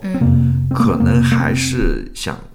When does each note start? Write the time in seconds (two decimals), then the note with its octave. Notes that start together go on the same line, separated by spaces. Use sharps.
0.14 C4
0.21 F2 C3 A#3
0.71 C4
0.80 A#3
0.90 C4
1.00 F2 C3 A#3
1.32 A#3
1.40 C4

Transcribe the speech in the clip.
嗯，可能还是想